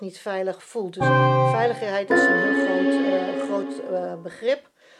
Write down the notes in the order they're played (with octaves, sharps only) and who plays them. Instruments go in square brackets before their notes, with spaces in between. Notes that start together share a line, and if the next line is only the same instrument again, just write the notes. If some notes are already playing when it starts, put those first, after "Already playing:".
[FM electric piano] C3 D#3 D4 [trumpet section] G4 C5 G5
[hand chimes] C4 A4 A6 [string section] C#4 G#4 [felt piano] F4 B4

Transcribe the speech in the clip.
niet veilig voelt. Dus veiligheid is een heel groot, uh, groot begrip.